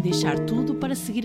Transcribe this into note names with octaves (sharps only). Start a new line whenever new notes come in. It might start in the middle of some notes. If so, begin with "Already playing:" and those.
Already playing: D#3 A#3
D#4 G#4
A#4
D#3 G#4
D#4
F3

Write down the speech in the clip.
deixar tudo para seguir